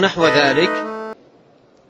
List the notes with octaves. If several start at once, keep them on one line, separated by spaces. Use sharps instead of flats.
A4 B4 D#5
D#4
A3
A3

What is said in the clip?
نحو ذلك